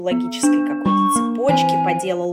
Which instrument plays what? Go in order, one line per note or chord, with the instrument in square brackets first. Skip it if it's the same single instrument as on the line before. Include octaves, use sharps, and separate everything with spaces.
[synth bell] B3
D4
[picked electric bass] G3 [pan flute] C#6
[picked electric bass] A#3
[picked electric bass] E3 C4 [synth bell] C5 [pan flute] G#5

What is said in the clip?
логической какой-то цепочки, поделал